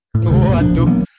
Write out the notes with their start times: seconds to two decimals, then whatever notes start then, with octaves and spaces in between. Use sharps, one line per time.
0.15 A2
0.29 D1 D2 C3 G#3
0.47 A#1 G2 B2 A#3
0.61 D#1 F3 D4
0.74 B1 B2
0.86 E3 F#3 A#3 B3